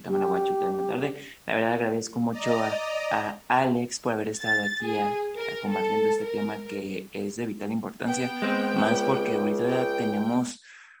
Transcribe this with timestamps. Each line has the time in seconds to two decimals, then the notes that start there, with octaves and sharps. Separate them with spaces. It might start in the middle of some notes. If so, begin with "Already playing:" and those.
0.09 G4
2.31 D5 D#5 A#5
4.40 A6
4.84 G#4
5.37 A#4
5.69 A4
6.22 A#4
8.05 B3 G5
8.42 G#3 C4
8.85 C#2
9.68 G5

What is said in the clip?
También la voy a chutar en la tarde. La verdad agradezco mucho a, a Alex por haber estado aquí a, a compartiendo este tema que es de vital importancia, más porque ahorita tenemos